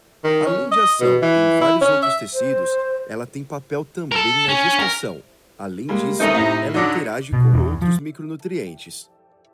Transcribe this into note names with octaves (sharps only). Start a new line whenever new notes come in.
D#3
C#4
D#5
B2
E3
E4
C#4
E5
C5
A4 A#4
C#4
A#4
G3 G#3 A#3
C3 A3 C#4 D#4 A#4
A2 E4
D3 F#3 D#4 D6 A#6
B2
E2
F3